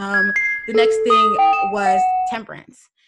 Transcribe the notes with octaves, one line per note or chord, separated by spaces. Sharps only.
G#6
C7
A4
D#6
G5
E7
F#5